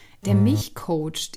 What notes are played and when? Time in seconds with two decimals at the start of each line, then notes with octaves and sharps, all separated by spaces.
0.24 G#2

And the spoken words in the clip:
der mich coacht.